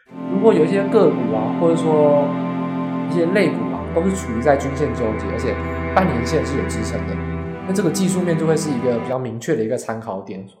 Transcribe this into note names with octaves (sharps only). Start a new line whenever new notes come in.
C3 F3 A3 D4
E2 C3 E3
G2 E3 G3 B3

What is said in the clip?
如果有一些个股啊，或者说一些类股啊，都是处于在均线纠结，而且半年线是有支撑的。那这个技术面就会是一个比较明确的一个参考点，